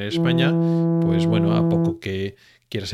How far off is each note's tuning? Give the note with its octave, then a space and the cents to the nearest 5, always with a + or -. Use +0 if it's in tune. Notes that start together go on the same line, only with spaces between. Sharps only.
E3 +20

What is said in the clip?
en España, pues bueno, a poco que quieras